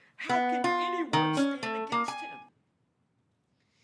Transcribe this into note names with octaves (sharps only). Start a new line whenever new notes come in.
B3
F4
D#3
C#4
A3
A#3
G#5